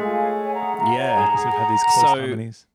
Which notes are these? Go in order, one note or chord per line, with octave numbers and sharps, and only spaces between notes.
F4 F5 G#5
C#5
C#5 G#5
F#5 A#5
G#4
F4 F#5 A#5
C#5
G#4
G#4
G#4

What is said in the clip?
yeah. Sort of have these close So- harmonies.